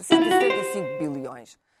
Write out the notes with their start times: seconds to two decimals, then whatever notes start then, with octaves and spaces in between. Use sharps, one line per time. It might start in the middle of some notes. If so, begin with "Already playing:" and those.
0.12 E4
0.22 F4
0.31 F#4
0.41 G4
0.50 C5